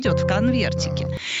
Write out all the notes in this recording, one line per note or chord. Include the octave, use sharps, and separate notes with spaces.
F2 C#3 F3 C5
C#3 F3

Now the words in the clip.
идет в конвертике. Да.